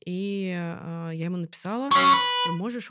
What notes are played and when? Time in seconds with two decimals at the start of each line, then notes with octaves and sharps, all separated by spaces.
1.91 F#3 C#4
2.14 B4